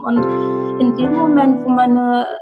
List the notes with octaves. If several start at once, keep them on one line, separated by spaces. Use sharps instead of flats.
C3 G3 C4 F4 A4
E3 B3 D4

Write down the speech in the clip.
Und in dem Moment, wo meine